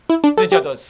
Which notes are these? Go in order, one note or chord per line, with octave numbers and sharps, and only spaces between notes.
E4
D4
A4
G4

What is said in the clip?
那叫做